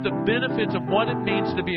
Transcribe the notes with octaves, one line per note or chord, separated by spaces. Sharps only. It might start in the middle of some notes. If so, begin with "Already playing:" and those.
Already playing: C3
E3 G3 D4
C3
E3 G3 D4
B2
A3 E4 G4
B2
A3 E4 G4
F2